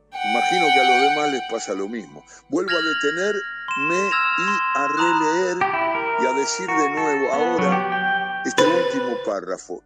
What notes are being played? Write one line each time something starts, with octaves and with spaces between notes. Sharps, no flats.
F#5 G5
F6 G#6 A#6 F7 F#7
C6 E7
E6 F6 G#6 A#6 E7 F7
C6
A#5 B5 D#6 F#6
G4
E4
A#4
F#4
A4
B3
F#3
G4
G5
B4 C5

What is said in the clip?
Imagino que a los demás les pasa lo mismo. Vuelvo a detenerme y a releer y a decir de nuevo ahora este último párrafo.